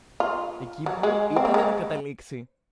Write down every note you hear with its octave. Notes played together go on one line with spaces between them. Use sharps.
F4
F#3
G#3
C4
A#3
G#3